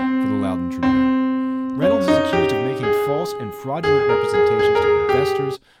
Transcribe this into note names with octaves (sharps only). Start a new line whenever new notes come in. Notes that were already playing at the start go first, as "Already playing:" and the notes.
Already playing: C4
C4
C#4
D#4
G4
G#4
G#4
G#4
A#4
G#4
G#4
A#4
G#4
G4